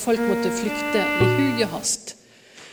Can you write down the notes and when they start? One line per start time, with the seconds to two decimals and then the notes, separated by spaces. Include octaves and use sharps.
0.14 A#3
0.67 D4
1.20 A#2 F#4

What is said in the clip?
Folk måtte flykte i hui og hast.